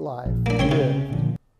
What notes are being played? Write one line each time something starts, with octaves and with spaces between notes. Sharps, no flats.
A#1
A#3 D4
C#3 C4 C#5 C6
C3
A#2 D3 F3